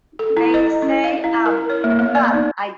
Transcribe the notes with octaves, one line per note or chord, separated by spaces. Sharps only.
A4
E4
D#5
C#4
F5
E4
A#4
C#5
A#3
B3
D5
D#4